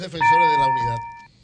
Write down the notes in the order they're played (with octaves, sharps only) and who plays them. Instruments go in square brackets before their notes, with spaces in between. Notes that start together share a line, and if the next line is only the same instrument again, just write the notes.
[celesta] A#5 A6 D7